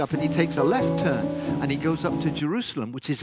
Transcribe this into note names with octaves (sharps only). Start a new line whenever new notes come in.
E2 C#3 E3 D4
C#4
B4
E2 C#3 E3 C#5
C#5
D4
D2 C#3 E3
D2 C#3 E3